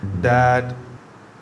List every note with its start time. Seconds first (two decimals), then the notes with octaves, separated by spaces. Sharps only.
0.03 G2
0.14 F2
0.25 B2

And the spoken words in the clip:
that